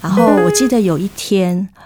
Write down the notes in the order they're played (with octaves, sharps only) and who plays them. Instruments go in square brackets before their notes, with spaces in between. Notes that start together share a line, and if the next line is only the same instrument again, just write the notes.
[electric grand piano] B4
D4
G#4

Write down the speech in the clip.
然后我记得有一天，